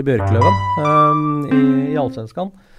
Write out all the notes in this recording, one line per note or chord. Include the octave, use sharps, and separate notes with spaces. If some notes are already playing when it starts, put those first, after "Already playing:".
G2
B5
D6
C4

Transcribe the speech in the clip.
i Bjørkeløven i, i Allsvenskan.